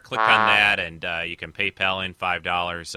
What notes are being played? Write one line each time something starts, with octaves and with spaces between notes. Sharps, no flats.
A2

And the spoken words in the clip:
Click on that, and uh, you can PayPal in five dollars.